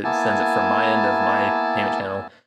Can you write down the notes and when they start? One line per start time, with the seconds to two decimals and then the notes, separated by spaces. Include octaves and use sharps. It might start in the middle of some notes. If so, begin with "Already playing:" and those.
0.04 A#3 B3 E4 G#5 A5